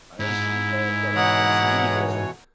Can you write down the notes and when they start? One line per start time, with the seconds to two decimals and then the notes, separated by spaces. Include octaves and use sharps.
0.20 G#2 E4
1.14 B2 E3 C#5 F#5 A#5 D#6